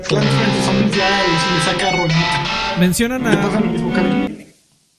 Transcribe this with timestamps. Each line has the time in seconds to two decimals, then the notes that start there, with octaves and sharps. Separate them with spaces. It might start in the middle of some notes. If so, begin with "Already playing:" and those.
0.22 C2
0.94 C4 E4
1.80 F#5
2.11 F3 E4
2.45 G3 A3
3.18 D3 F3
3.53 A#3
3.88 G3 B3 C#4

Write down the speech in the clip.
Plants vs Zombies ya es- me saca roñita. Mencionan ¿Te pasa a. lo mismo, Cargi?